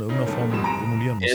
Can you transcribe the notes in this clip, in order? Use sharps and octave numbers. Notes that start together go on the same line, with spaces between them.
C#3 D#4
G2 D#3 F3 A3 A#3
F2 G#2 B2 G3 B5 E7
F#1 A#5 A#6 D7